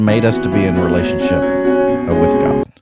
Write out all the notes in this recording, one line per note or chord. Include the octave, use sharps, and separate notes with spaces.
E3
B3 F#4
E3
B3 F#4
F#3
C#4 F#4
F#3
C#4 F#4
B2
G#3 C#4
B2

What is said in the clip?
made us to be in relationship uh, with God,